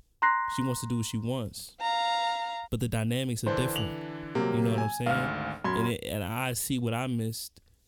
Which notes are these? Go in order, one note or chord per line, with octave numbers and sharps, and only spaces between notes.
A#5 C6 F#6 A#6 C7
F5 A#5
D3 E3 D4 C5
F7 F#7
C3 F#3 A#3
G#5
G#1 D2 F5 F6
F#2 B5 C6 G#6